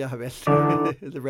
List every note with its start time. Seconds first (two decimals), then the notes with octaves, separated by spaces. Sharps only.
0.47 D3 E3 D#4 D5